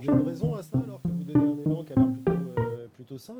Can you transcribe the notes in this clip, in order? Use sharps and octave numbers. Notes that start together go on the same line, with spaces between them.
D4
C3 C4
D#3
C3
F3
C3 D4
D#3
A#2 C4
F3 G4
A#2 A#4